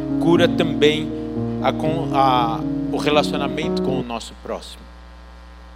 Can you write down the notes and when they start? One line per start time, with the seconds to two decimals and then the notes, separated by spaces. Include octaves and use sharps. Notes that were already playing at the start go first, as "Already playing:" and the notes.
Already playing: C#3 D#4
0.10 C#4
0.35 A#2
0.60 D#4
0.85 D#4
1.10 A#3
1.35 A#2
1.60 D#4
1.85 C#3
2.11 D#4
2.37 D#3
2.61 C#4
2.87 D#4
3.12 F#3
3.37 D#4
3.62 F#3
3.87 C#3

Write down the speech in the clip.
cura também a, a, o relacionamento com o nosso próximo.